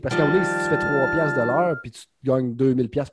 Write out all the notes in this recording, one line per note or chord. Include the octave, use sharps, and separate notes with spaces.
D#3 F3 G3 A5 F6